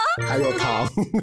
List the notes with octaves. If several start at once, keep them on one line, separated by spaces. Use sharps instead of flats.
A#2 A#4 D5 C7
C#6 E7
F5 A5 C6 C#6 D#6 F6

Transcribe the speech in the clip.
还有糖，